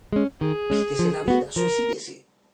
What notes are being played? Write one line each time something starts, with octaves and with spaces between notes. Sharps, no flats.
G#3 C#4
D#3 G#4
G#3 C#4
F3
B3 F#4
F3 A#4